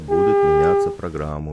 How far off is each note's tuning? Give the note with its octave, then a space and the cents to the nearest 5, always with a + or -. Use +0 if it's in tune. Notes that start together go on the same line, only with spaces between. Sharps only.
G4 +40